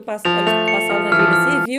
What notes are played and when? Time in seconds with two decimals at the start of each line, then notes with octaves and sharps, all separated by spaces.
0.25 F3 F7
0.47 A3 F7
0.68 C#7
0.90 F3 F6
1.12 E3 F6
1.19 F3
1.27 E3
1.33 F6